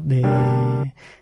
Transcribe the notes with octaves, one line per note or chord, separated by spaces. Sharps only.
D3 G3 A#3 D4 G4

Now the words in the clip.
De